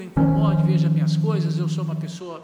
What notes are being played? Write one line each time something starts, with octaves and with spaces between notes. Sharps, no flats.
D#3 F3 C#4